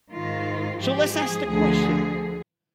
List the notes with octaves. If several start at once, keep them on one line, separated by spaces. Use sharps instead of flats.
G#2 D#3 F4
G#2 F3 G4
G#4
D2 D3 F3 G#4